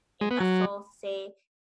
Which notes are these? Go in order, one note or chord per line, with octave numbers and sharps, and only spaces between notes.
G#3
B3
F#3